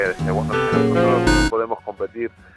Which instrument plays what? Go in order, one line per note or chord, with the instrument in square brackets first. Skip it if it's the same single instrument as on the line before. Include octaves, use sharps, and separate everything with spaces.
[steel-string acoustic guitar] F#4
D#2 A#2 D4
[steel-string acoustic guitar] C3 [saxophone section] B3 G4 A4
[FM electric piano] A#2 A#3 C#4 [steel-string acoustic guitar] F#3 F#4 G#4
[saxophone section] F3
[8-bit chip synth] G1 D#4 F#6